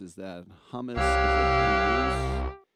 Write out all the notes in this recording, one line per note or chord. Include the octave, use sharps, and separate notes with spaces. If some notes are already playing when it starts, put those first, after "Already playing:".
C2 G4 C#5 F5 E6 F#6